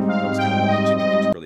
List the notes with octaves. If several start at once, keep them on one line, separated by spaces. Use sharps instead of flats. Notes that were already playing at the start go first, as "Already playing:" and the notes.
Already playing: G#2 G3 C4 D#4
F5
G5
D#5
D#5